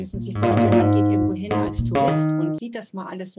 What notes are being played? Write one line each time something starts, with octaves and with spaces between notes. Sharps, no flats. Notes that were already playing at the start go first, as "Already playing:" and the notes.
A#2
G#2
A#2
G#2
A#2
G#2
A#2
G#2
F#2
G#2
G#2
A#2
C#3
D#3